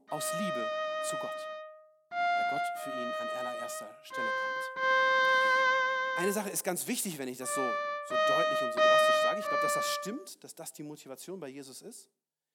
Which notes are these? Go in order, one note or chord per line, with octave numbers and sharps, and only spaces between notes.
D#5
F5
D#5
C5
C5
D5
D#5
D#5
D5